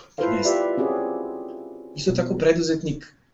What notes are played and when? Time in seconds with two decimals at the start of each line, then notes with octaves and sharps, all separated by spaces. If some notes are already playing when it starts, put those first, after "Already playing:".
0.18 E4 F4 A4 B4 C5 F5
0.45 F4 G4 B4 D5 E5
0.78 C4 C#4 F#4 G#4 D5
2.08 B2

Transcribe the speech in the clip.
pa ne znam. Isto tako preduzetnik,